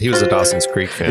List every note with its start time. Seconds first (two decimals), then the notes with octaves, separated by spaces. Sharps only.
0.13 F4 F#4 C5
0.51 G3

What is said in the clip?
He was a Dawson's Creek fan.